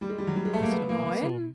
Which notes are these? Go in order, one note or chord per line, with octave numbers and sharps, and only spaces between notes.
G3
G#3
G3
F#3
G3
G#3
A3
A#3
B3
A#3
B3